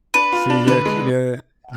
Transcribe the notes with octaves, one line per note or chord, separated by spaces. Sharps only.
D4 B4
F4
D4
D3 B4
G#3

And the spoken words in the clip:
Sí. Yo, yo,